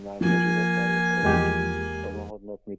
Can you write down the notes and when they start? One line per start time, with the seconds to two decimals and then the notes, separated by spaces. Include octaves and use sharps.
0.21 F3 A#3 G#5
1.23 E2 G#3 G4